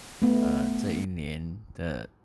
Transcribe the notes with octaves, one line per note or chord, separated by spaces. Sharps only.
A3 B3